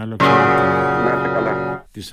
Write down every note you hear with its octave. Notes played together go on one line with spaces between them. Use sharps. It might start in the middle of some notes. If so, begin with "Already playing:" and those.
F#2 A#2 C#3